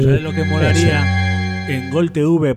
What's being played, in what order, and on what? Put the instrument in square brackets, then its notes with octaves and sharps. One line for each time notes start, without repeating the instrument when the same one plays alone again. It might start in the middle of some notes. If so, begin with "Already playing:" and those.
[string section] F#2 F#3 G5 G#6 C7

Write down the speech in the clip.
lo que molaría en Gol TV?